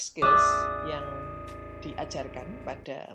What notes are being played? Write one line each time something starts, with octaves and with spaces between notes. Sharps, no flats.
A1 E2 G#4 D5 E5 D6 D#6 F#6